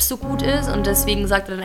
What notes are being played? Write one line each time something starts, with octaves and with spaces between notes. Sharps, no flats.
F1 C#4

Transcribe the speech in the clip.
es so gut ist und deswegen sagt er dann